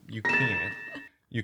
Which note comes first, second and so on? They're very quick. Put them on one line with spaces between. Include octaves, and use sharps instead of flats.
A#6 E7 A6